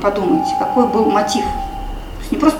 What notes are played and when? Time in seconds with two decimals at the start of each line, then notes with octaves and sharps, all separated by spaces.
0.20 G5 G#5